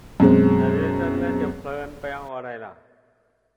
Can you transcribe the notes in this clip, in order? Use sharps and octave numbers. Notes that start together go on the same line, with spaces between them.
F#2 B2 G#3 C4